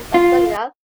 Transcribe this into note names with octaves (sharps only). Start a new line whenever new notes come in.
F4